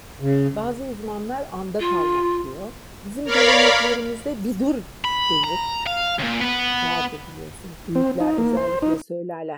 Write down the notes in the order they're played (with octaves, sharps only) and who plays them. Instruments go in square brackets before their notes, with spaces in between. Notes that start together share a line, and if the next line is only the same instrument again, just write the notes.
[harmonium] C#3
[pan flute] F4
[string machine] A#4 C#5 D5 F5 B5
[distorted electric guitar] B5
A#5
F5
C#2 A#2
B3 B4
[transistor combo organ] C4
D#4
A#3
C5
D#4